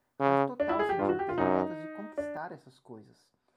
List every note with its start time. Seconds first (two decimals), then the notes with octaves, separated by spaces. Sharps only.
0.20 C#3
0.60 D4
0.69 E4
0.79 G#4
0.89 G4
0.99 G2 F4
1.09 F#4
1.19 G4
1.29 F4
1.38 F#2 D#4
2.18 D4